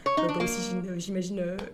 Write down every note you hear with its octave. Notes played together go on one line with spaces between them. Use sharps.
C#5
D#4
D4
A#3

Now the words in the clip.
Bah aussi, j'im- j'imagine.